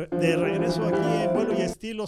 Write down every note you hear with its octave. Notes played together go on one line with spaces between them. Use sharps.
D3 F3
D3 F3
E3 G3
D3 F3
E3
D3 F3
E3 G3
D4 F4
C4 E4
G3 B3
F3 A3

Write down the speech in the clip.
de regreso aquí en vuelo y estilo.